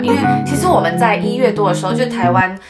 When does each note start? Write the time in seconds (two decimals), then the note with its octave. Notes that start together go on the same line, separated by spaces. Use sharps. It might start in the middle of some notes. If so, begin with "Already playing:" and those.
Already playing: G#3 B3
0.08 A#4
0.24 C#3 F#5
0.57 G#3
0.90 F3
1.23 G#3
1.56 D#3
1.90 A#3
2.23 B2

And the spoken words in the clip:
因为其实我们在一月多的时候，就台湾